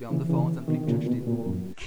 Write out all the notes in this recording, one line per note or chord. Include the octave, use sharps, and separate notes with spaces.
C#3 E3
C#3 E3
B2 D#3
A#2 C#3
B2
A#2
F#2